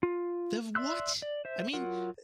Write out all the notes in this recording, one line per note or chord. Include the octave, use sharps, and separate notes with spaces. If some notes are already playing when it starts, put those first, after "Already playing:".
F4
D5 E5 C6 E6 F#6
D5
C5 E5
F#3 F4 A#4 F#5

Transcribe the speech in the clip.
The what? I mean,